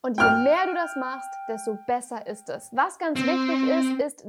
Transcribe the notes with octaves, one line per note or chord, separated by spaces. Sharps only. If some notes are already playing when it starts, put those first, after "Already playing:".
G5 F6
C4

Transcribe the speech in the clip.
Und je mehr du das machst, desto besser ist es. Was ganz wichtig ist, ist,